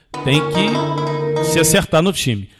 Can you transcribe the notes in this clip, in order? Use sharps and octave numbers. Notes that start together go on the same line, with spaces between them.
D3 B3
A#3
C#4
D3
D#4
D3
D#4
D3 E4
A#3
E4
D3 D#4
A#3
E3 D#4
E3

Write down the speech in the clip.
Tem que se acertar no time.